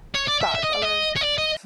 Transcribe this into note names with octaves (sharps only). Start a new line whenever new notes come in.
C#5
D5
E5
E5
D#5
D5
D#5
C#5
D5
D#5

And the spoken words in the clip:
Tak, ale